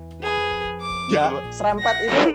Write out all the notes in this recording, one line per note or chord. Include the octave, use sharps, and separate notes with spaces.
G#4 B4
D6
G#4
F#5 A#6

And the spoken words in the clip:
Ya, Coba. serempet itu